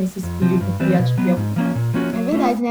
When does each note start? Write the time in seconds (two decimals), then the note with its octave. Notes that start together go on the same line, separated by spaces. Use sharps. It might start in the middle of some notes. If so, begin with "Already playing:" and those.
0.23 F2
0.42 C3 F3
0.61 G2
0.80 E3 G3 C4
0.99 B2
1.18 F#3 B3
1.37 G#2
1.56 F3 A#3 C#4
1.75 A#2
1.94 F3 A#3 C#4 F#4
2.13 F#3
2.32 A3 C#4 F4